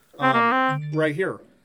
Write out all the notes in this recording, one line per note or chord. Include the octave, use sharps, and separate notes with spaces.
C4
A#3
C4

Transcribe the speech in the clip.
um, right here,